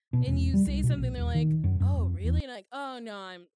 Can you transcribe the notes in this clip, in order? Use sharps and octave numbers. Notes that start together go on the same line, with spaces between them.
B2
E1
G3
C2
B2
A#1
D#1
D#3
F#2
F#2
F2
E2